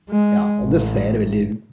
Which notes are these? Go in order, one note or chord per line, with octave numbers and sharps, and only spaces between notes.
G#3
A1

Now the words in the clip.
Ja, og det ser veldig